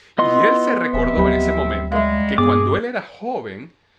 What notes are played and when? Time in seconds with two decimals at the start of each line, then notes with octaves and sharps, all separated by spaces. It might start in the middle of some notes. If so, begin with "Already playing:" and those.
0.18 B3 E4 F4 D#5 C6
0.93 D#1 F3 C4 C5 E5
1.17 D2 F#3 G4 B5
1.92 G3 G#3 E5 F5
2.38 G2 B3 G#4 D6